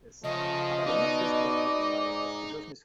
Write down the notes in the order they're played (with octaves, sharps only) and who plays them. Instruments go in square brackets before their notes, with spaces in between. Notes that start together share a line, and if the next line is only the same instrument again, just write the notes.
[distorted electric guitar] C#3 [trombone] F3 [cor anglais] A3 [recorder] D#5
[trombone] B2 [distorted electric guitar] D#4 [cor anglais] D5
[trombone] G#2